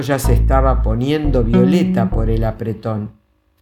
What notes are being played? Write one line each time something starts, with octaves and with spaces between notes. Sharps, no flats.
A1
E1
F#3
E1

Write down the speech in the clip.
ya se estaba poniendo violeta por el apretón.